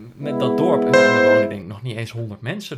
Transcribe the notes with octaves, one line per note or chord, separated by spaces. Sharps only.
G#3 B3 E4
C5